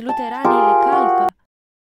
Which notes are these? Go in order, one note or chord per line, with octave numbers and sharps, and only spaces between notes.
A5
F4 G4 G#4 A#4
F#4